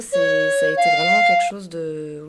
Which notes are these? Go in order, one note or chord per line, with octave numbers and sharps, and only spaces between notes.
C#5
F5